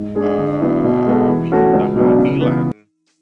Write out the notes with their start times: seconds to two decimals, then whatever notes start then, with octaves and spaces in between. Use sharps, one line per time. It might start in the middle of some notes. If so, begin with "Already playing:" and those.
Already playing: G#2
0.15 G#3 D4 G#4
0.38 D3
0.60 F#3 B3 E4
0.83 B2
1.06 G#3 B3 F#4 A4
1.28 E3
1.51 A3 C#4 F#4 A4
1.74 C#2
1.95 B2 F#3 B3 D4
2.18 C#3
2.41 E3 B3